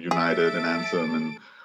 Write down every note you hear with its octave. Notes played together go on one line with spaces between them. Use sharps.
G#4 A4 E5 A6 D7